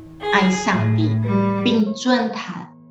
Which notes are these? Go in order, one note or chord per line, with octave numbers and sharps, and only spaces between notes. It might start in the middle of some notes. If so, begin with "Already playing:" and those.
G#4
A2
G3